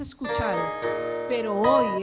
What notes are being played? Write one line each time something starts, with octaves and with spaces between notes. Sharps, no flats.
A#3 D4
D#4 G#4
A#2 D#4
D#5 B5